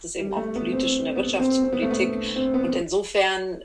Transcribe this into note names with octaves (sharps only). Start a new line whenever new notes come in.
G3
A3
B3
C4
B3
C4
C4
B3
A3
B3
C4
B3